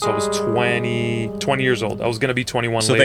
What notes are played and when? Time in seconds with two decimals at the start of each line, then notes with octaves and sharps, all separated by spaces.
0.02 G3 G#3 G#4